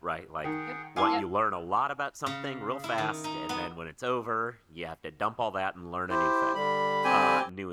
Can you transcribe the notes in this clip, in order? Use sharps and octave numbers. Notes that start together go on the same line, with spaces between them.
D#3 G#4 F#5 G5
C4 E4 F5 G#5 A5 D6 E6
C#3
E4
D#3
D#4
B3
E4 G4 C5
D3 G3 B5
C4 G4 G#5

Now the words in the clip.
right? Like, Yep, what yep. you learn a lot about something real fast, and then when it's over, you have to dump all that and learn a new thing, uh, new